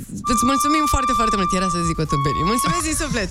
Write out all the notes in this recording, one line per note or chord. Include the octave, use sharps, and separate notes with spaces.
D6
C#6